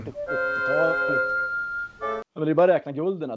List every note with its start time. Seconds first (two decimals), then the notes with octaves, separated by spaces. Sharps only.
0.15 D5
0.27 C#3 C5 F6
2.01 C#3 A3 A4 D6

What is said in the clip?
efter 70-talet men det är bara att räkna gulderna.